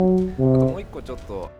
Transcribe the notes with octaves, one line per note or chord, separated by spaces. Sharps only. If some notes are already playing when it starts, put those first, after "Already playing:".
Already playing: F#3
C3